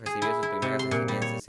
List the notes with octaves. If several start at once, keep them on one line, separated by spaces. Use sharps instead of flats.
G#4
E4
E4
C3
C6
A#2
G3
C#5